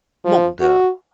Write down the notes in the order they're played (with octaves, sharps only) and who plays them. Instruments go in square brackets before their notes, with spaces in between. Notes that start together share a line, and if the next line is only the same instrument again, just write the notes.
[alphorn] F3
F#4